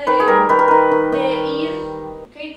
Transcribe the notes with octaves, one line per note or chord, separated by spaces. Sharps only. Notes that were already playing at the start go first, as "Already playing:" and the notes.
D#3 B4
G#4
G3 A#4
D#3 B4
A#4
D#3 B4
D#3
D#3